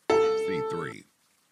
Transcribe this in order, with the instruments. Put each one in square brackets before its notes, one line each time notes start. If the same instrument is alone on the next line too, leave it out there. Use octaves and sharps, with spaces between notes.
[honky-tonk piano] A4